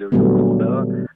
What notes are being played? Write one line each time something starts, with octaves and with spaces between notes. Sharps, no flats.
A#2 D3 F#3 G3 A3 B3